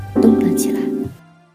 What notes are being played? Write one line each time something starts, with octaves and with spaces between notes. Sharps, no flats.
A3 B3 C4 D4 F#4 G4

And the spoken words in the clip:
动了起来。